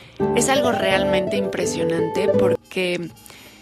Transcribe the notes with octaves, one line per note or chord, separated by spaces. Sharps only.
D2 D3 A3 D4 G4
D5
E5
G5
E5
D2 D3 B3 E4 D5
E5
B4
G4
G4
E2 D3 B3 A4
B4
A4
G4
D5
A2 A3 D4 B4